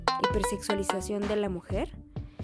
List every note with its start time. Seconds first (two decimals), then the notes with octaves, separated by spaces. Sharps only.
0.08 C4
0.24 B4
0.44 B4
0.70 D4
0.90 F#3